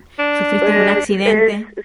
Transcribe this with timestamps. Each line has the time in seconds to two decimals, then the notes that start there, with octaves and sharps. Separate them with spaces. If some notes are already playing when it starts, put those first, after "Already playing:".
0.19 D4